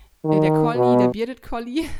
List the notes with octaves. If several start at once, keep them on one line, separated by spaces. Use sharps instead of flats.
D#3
B2